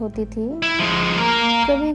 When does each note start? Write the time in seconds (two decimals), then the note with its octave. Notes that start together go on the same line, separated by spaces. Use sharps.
0.62 E4
0.79 F3 G#3
1.18 A#3 A#4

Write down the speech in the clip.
होती थी कभी